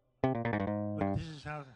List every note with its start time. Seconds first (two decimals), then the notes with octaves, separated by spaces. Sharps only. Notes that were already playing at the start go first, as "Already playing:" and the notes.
0.24 C3
0.35 A#2
0.45 A#2
0.53 G#2
0.60 G2
0.67 G#2
1.01 G2